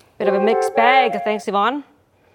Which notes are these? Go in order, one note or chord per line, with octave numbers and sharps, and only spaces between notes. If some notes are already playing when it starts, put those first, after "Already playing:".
F#4 G4 C5
G4 A4 C5 F#5
A4 C#5 G5
F5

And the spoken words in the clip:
Bit of a mixed bag. Thanks, Yvonne.